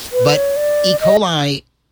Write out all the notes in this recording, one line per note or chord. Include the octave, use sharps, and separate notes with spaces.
B4
C#5
D5
D#5